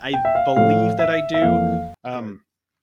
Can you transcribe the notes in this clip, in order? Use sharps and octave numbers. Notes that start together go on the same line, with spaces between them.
G5
E5
F5
A2 F3 A3 F5
E5
E5
F2 E3 A#3 F5